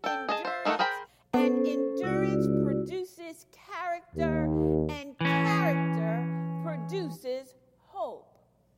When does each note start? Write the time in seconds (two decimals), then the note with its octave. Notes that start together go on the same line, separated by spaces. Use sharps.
0.04 A4 G5
0.29 G#4 D#5 A5
0.45 C5 E5
0.65 D#3 A3 D#4 A4 F#5
0.79 G#4 A#4 C5 G5 B5
1.34 B3 C#4 A4 C5
2.04 C#2 E4 F#4 D5
4.15 D#2
5.21 E3 C#4